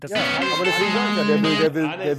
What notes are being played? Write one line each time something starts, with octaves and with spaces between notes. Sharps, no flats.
B3 C#4
C5
A4
G#3
G#3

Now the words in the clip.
Das ja, die Frage ist, aber deswegen sage ich ja, der will, der will, der